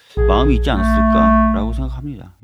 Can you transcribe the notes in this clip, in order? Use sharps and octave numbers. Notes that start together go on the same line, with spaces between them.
A#1 G#4
A3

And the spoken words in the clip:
마음이 있지 않았을까라고 생각합니다.